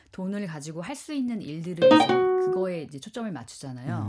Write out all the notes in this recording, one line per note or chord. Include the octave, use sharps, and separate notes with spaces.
C5
D#4
G5
F#4